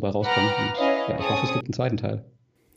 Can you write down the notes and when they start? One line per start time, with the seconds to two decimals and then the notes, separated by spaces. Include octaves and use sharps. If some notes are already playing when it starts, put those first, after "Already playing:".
0.23 B4 F#5 G5 A#5 D6 F6
0.75 C#4 E4 B4 C#5 D#5 F5
1.16 C4 C#4 G#4 A4 C#6 D#6